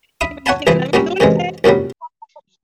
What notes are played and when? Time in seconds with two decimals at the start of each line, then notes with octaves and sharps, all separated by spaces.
0.21 E5 B5 D#6
0.46 C#5 F#5 G#5 A5 B5
0.67 C2 E3 F3 E4 E5 D#6
0.93 A#2 F#3 G3 C#4
1.20 F#2 C3 E3 G#3
1.64 C2 F#2 A#2 F#3 G3